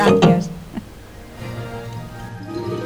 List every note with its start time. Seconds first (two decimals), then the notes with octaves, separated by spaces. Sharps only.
0.06 B1 F#2 D#6
0.22 A#2 D#3 F3 G#3